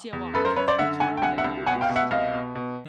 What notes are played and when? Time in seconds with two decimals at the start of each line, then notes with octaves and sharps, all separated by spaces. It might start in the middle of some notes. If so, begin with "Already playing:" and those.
0.13 E2
0.34 F#2 A4 B4
0.45 A#4 C5
0.56 F#2 B4 C#5
0.68 C5 D5
0.78 D3 E5 F#5
1.00 D3 F#5 G#5
1.17 G5
1.22 C2 F#5 G#5
1.38 E5 F#5
1.44 C2
1.66 B2 F#5 G#5
1.81 F5 G5
1.89 B2
1.96 E5 F#5
2.11 C2 D#5 F5
2.34 B2
2.55 B2